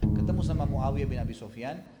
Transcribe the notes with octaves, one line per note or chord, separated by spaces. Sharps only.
E1 D2 G#2